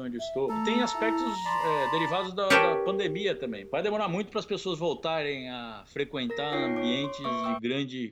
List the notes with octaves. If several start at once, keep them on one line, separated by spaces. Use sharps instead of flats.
E5
A3 A4 A#5
E4
D5 A5 B5 C6
G4 A#4 B4 C#5 G5 A5
A#4 A#6
D#4 F4 C#5 G5 D6 C7
C#5 D6
C6
A#3 B4 E5 C#6 D6
E5 G5 D6 E6